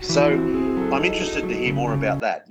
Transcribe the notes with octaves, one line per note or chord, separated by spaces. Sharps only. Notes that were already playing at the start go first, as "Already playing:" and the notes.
Already playing: F#4
E3 E4
C4 F#4
C4 G#4
G#4
F#3 A4
D#4
D#4
F#3
C#3
C#3